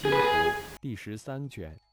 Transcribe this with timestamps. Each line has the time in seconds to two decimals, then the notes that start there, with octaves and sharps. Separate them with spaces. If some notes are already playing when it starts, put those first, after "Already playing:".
0.05 G#4
0.12 B4
0.19 G#4